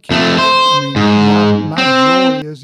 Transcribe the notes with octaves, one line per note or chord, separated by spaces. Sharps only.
F2 A3
C5
G#2
C4